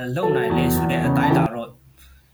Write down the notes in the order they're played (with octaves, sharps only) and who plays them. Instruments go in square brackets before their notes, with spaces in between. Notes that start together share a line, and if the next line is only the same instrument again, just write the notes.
[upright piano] F#3 A4 A5
E2
E2
C#3
A5
E3 G4 G5